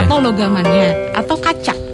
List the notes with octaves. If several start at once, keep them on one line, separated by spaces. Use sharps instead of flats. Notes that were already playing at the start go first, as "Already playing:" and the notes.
Already playing: C3
F3
A3
G3 A#4 D5
G3